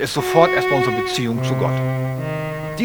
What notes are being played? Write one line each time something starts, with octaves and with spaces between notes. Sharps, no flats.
F#4
C3
D#3